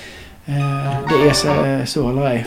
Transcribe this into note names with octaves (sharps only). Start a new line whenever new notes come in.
D#6
C#3
C#5 F#5 A#5
G1 C3 D5
G1 F2 F#3 C#5 D6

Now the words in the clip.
eh, det är så, så eller ej.